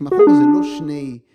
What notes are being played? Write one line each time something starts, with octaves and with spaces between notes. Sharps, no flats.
F#4
G#4
D4